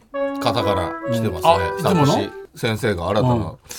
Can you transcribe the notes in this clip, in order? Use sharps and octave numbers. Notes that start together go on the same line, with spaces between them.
C#4 C#5
E4 B4
C#5
F#4
G4 B4
A4
G4 A4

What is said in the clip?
方から来てますうん。あねいつもの？先生が新たな、うん